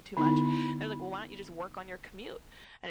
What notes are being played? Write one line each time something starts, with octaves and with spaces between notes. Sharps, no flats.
D3 B3 D#4 E4